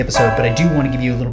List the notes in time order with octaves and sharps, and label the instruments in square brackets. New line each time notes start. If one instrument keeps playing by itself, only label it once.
[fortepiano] C#5 E5 G5 B5